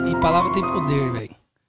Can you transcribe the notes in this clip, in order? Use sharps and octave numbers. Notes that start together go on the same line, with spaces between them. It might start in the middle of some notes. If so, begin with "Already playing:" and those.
Already playing: F2 C3 F3 F6
A#5
B5
C6
C#6
D#6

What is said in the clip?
E palavra tem poder, velho.